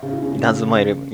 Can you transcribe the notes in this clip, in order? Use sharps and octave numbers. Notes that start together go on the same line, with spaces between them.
C#3
E4
C#4
C#3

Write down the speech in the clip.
稲妻イレブン。